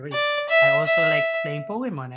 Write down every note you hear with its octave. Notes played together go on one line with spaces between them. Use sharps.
D5
E5
E5